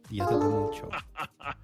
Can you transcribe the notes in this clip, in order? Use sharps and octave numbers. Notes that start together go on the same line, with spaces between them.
F4
G#4
D4
A4